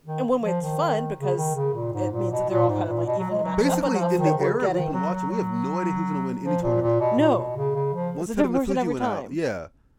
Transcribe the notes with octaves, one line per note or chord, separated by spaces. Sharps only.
D#3
F3
D#3
C#3
D#3
C#3
A#2
G#2
A#2
B2
A#2
G#2
A#2
B2
F#3
G#3
F#3
F3
F#3
F3
D#3
C#3
D#3
F#3
F#3
F#3
F3
A#2
A#2
B2
A#2
B2
C#3
C#3
F3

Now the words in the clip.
in one way it's fun because it means that they're all kind of like evenly matched up Basically, enough in the era we've been watching, we have no idea who's going to win any tournament. No. Once It's a different Teruno person Fuji every went out, yeah,